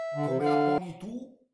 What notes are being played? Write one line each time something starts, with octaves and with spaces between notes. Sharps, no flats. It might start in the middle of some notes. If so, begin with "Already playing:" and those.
Already playing: E5
D3
C3
D3
F5